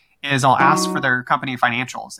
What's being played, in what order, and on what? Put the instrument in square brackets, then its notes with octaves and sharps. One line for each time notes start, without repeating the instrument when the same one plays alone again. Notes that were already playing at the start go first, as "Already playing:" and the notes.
[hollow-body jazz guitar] F#3 D#4 [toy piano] E4 F#5 C#6